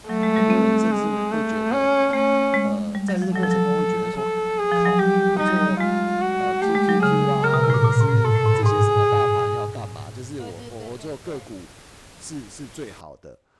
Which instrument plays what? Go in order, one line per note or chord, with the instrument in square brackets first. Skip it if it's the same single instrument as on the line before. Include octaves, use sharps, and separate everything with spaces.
[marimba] F#3 [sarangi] A3
[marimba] G#3
G3
C4
[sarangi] G#3
A3
C#4
[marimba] A3 [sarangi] C#4
[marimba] G#3
G3
F#3
F3
[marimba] F#3 [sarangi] A4
[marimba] F3
F#3
[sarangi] A4
G#4
[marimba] F3
F#3
[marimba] G3 [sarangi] G4
[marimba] G3 [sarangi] D#4
[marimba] F#3
G3
[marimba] G#3 [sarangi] F4
[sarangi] F#4
[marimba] A3 [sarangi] G4
[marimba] G#3
F#3
[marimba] C#3 [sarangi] G#4
[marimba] C#3 [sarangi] A#4
[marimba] B2
C3
A2
A#2
A#2
A2
G#2
A2
[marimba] G#2 [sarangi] A4
[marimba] A2
G#2
G2
[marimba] G#2 [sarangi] G#4